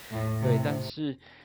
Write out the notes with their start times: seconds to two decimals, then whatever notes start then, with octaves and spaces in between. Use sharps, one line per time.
0.12 A2
0.42 C3